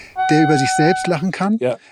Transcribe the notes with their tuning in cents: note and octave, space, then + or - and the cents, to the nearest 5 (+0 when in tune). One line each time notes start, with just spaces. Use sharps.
F#5 +30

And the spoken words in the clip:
der über sich selbst lachen kann, Ja.